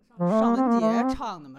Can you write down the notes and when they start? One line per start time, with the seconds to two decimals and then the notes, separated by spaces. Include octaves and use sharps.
0.19 F3
0.32 A3
0.44 A#3
0.56 C4
0.68 A#3
0.81 A3
0.92 A#3
1.04 C4